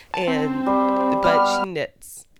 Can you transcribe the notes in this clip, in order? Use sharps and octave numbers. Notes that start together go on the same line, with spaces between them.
A5
C4
G3
G3 B3 F6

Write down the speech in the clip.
And, but she knits.